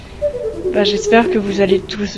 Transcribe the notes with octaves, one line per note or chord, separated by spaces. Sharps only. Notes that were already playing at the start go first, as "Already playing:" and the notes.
D5
B4
A4
E4
F#4
F#4
G#4
A4
G#4
E4
F#4
E4
F#4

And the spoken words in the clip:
bah, j'espère que vous allez tous